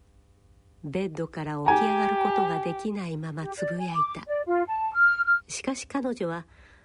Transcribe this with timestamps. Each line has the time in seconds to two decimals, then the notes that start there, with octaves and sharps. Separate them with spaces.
1.66 G4 G#5 A#5
3.41 G4
3.57 D5
3.80 G#5
3.94 D6
4.28 D5
4.46 F4
4.68 A5
4.94 F6
5.25 F6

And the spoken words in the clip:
ベッドから起き上がることができないままつぶやいた。しかし彼女は